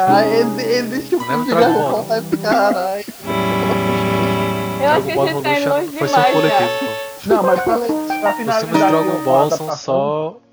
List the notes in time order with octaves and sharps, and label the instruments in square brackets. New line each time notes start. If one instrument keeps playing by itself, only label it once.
[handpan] C3 G#3 C#4 D#4 G#4
[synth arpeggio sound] B5
B2 D4 F#5 A5 G6
E3 G3
C4 G4 E5 F5
[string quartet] E2 A2 F#3 G3 C#4 E4
[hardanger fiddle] A4 C#5
[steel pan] C5
F#5
D#4
G5
A#5
[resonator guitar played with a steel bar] D#4 D5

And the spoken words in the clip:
Ah, exi- existe um Não filme de do Dragon Dragon Ball, Ball? Caralho. Poxa. Eu acho que a Dragon gente Ball tá indo longe foi demais surto já. coletivo, pô. Não, mas pra, pra Os finalizar filmes de aqui Dragon a Ball são só